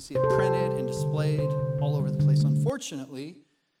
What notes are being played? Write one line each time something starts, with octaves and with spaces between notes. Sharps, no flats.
C3 C5
A4
G4
C3 A4
G3
G3
D3
D3
C3 C5
C3
D3
G3
D3
A3